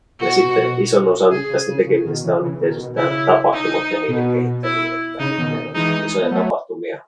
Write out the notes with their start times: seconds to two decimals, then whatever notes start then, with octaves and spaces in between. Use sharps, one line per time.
0.20 B2 F#4
0.44 B2
1.31 C#3 G#4
1.49 C#3
1.68 C#3
1.86 C#3
2.05 B2 D#3
2.23 C#3 E3
2.41 C#3 E3
2.60 B2 D#3
2.79 B2
2.97 C#3 E4
3.53 D#4
4.08 B2
4.64 E4
5.19 C#3 D#4
5.38 B2 D#3
5.75 E3 G#3 D#4
6.21 B3
6.30 F#3 A3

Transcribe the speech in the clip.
ja sitten ison osan tästä tekemisestä on tietysti tämä tapahtumat ja niiden kehittäminen, että, että meillä on isoja tapahtumia